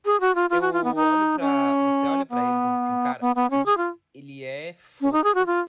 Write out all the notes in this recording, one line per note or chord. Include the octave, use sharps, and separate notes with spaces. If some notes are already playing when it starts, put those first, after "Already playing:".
G#4
F#4
F4
F4
F#4
F4
B3
D#4
C#4
B3
B3
B3
C#4
G#4
F4
C#4
D#4
G#4
F#4
F4